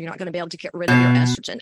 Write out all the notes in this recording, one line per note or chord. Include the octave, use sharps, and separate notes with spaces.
B2